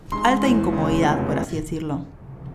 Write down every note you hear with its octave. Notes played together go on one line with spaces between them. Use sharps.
G#3 C6
E2
C#3
F1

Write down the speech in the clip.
alta incomodidad, por así decirlo.